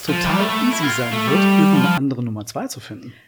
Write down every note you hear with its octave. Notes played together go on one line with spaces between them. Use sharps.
F3
G3
A3
A3
E4
F4
A3
G3
F3